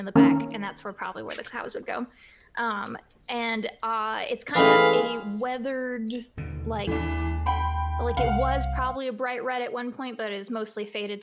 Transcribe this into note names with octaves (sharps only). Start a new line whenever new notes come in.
D#3 A#3 C#4 A#4
E3 G#3 A3 C#4 G4 B4 F5 B5
D#2 B2 D3
D#2 E3 G#3 D4
G5 B5 C6
C2 F5 F#5